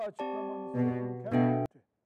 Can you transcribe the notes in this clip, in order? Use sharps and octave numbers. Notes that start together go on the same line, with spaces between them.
C4 G4 D5 A5
B2
B2 B3 D4 A4 E5 G5